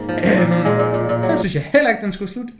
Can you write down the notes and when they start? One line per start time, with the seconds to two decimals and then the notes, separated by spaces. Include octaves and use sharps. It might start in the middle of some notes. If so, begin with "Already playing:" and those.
Already playing: G#2 A#3
0.09 F3
0.23 F3
0.37 A#2
0.51 F3
0.65 A#2 G#3
0.79 A#2
0.94 A#2
1.09 A#2
1.23 F#3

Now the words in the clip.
øhm, så synes jeg heller ikke, den skulle slutte.